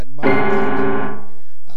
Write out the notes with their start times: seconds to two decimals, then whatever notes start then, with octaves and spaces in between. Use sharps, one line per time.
0.23 D2 G#2 C3 C#4 C7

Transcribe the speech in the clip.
admired that. I